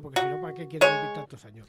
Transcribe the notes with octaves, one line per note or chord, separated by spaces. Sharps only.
F#4
G#3 C#5